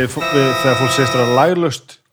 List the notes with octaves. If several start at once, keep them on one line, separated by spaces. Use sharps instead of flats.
E3 F3 E5 D#6 A#6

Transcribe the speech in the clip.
við, við, þegar fólk segist vera laglust